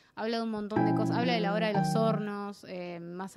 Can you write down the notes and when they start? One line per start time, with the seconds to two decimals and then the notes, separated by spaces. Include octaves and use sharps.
0.76 B2 F3 C#4 E4 G5 G#5
1.23 F3
1.74 D#3 F#3 G5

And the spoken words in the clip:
habla de un montón de cosas, habla de la hora de los hornos eh, más